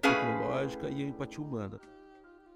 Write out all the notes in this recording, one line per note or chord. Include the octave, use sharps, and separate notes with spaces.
A2 C#4 G#4 B4 F5 G#5